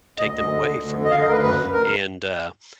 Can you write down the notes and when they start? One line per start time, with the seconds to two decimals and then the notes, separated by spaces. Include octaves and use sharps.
0.18 D2 D#5
0.34 D2 D#5
0.49 D3
0.64 D2
0.80 D2
0.96 D3
1.05 D#5
1.11 D3 F5
1.21 D#5
1.27 D2 A#4
1.32 B4
1.42 F#2 B4
1.58 F#2
1.73 A#4